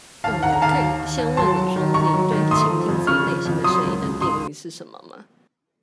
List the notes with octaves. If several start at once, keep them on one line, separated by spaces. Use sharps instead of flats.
D#2 F5 A5
D#2 F#5 A#5
A#5
D#2 F5 A5
D#2
D#2
D#2
F#3 A5 C6
F#3
D#3
D#3 A#5 C#6
F#3
D#3
A3 C6 D#6
F3
F2
C#3 C#6 F6
F3
F2
F#3 C6 D#6
C#2
C#2
C#2 C6 D#6